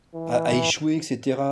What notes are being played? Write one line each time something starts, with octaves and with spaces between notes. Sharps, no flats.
E3